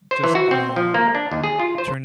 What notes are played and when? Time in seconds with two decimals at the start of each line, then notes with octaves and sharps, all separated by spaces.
0.11 C5
0.24 E3
0.35 F#4
0.51 C4
0.76 F3
0.94 A#3
1.15 D4
1.32 D#2
1.44 G#4
1.60 F4
1.78 C5